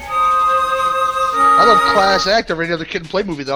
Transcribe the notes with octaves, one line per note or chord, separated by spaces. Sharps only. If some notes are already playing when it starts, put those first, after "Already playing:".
C5 D#6
C#4 A#4 D#6